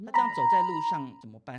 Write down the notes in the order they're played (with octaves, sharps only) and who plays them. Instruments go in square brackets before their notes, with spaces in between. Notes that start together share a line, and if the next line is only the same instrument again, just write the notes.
[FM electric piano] A#5 B5